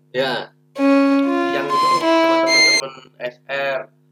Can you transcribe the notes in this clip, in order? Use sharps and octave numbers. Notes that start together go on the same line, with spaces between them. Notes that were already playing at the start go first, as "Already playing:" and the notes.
C#4
F4
C6
E4
C7